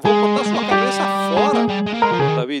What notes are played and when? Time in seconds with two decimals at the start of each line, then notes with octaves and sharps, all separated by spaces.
0.05 G#3 G#4
0.38 A#3
0.46 G#3
0.55 A#3
0.63 G#3
0.71 G3 G4
1.37 G#3 G#4
1.54 A#3
1.69 G3
1.87 G#3
1.94 A#3
2.02 G#3 A#4
2.11 F3
2.19 C#3 G#4
2.28 D#3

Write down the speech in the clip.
vou cortar sua cabeça fora. Davi